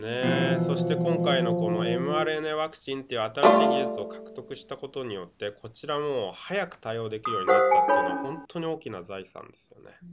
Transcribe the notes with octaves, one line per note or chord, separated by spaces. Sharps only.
B2 E3 F3
G3 A3 F4
D#6
G4 A#4 C5 F5 F#5 D#6
G#5
D4 A4 C#5 B5
C#4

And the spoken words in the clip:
ですねそして今回のこの mRNA ワクチンっていう新しい技術を獲得したことによって、こちらも早く対応できるようになったっていうのは本当に大きな財産ですよね。